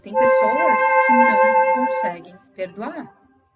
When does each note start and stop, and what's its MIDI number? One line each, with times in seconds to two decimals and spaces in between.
0.13 2.05 72
0.13 2.05 81